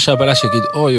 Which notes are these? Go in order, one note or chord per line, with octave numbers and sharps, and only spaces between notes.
D#5
D5